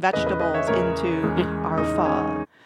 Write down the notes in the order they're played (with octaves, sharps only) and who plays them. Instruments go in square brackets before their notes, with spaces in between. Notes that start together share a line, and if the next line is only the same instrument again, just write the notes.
[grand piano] E2 C#3 E3 B4 D#5
B4 D#5
B4 D#5
C#5 E5
E2 C#3 E3 A#4 C#5
E2 C#3 G#3
E2 C#3 G#3 D#4
C#4